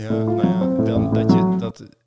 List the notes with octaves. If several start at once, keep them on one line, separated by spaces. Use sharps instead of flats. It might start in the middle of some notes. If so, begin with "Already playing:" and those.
A2
F4
F#3
C4
A2
A1
A2
F#3